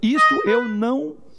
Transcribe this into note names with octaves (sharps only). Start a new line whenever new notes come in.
D#5
B4